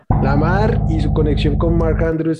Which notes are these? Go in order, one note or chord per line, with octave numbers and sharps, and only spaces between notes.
D#1 G#1 C#2 A#2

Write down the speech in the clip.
Lamar y su conexión con Mark Andrews